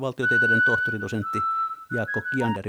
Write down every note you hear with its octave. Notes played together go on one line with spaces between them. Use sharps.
F#6
E6
F#6
G#6
F#6
A#5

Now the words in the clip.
valtiotieteiden tohtoridosentti Jaakko Kiander,